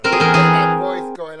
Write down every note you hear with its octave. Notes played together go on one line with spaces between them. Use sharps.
C4 A#4
G#4
E2 A#4
E3 G#4